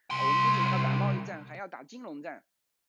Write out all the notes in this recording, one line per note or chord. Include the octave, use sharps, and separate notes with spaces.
C2 C6